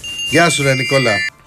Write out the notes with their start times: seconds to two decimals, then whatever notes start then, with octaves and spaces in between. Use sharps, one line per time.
0.04 F7
0.19 F7
0.33 D7
0.48 D7
0.63 C7
0.78 C7
0.92 B6
1.08 A6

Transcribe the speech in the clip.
Γεια σου ρε Νικόλα.